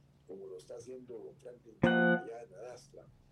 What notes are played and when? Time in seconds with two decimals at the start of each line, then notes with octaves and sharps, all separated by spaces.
1.83 F3 A#3 F#5